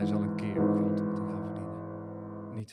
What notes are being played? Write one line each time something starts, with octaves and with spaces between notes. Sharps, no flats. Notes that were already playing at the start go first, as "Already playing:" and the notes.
Already playing: G#1 G#2 E3
G#1 G#2 E3